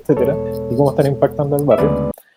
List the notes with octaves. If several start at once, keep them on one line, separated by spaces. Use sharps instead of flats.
B4
E2 B2 G#3 B3 A4 C#5
E5
D2 C#3 G#3 B3 B4 D5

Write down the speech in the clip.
etcétera, y cómo están impactando al barrio.